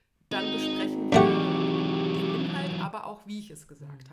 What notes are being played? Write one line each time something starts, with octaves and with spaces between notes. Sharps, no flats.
G#1 D#4
F#2 E3 F#3 A3 G4 F#5 C#6 D6